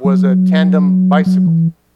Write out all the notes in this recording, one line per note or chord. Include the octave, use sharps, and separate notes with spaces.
F#3
F#3
E3